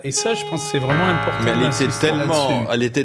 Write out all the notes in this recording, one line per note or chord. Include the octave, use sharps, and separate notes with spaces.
G#4
A1 G6